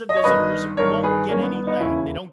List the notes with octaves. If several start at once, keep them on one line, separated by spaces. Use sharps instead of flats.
D#5
C#5
G1 G2 D#3 B4 D#5
G1 G2 D#3 A#4 C#5
G#4 B4
G1 G2 D#3 A#3 C#4
B3
B3
B3 D#4
E1 D#2 C#3 E3 C#4 E4